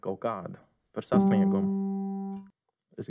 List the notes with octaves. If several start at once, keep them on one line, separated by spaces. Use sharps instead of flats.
G3